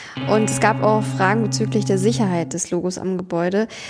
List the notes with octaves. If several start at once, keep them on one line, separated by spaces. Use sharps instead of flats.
C3 C#4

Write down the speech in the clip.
Und es gab auch Fragen bezüglich der Sicherheit des Logos am Gebäude.